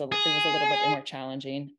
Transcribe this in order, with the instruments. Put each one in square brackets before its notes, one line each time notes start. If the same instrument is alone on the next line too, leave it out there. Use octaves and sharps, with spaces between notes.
[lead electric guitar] G#4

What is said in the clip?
a it was a little bit more challenging.